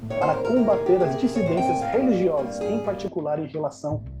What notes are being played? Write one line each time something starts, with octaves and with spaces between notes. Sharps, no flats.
C3 D#3 A#3 C#5
C5
A#4
A#4
C3 D#3 A#3 A#4
G#4
G4
C3 D#3 A#3 G#4
C#5
C3 D#3 A#3 C5
G5
G#5
F5
G2 G3 A#3 D#5
G2 G3 A#3
G#4
G3 A#3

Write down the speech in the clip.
para combater as dissidências religiosas, em particular em relação